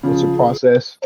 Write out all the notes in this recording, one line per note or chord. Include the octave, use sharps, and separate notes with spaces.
C#3 F3 G#4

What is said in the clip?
It's a process.